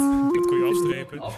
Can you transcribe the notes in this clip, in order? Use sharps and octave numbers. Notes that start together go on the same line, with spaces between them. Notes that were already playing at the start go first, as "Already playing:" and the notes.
Already playing: C#4
F4